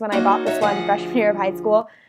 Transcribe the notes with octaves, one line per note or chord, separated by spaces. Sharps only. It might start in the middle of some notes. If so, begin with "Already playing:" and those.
A#3 C4 D#4 F#4 C#5
D#4 F#4 C#5 E5
D2 F3 G#4 F#5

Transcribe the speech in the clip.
when I bought this one freshman year of high school,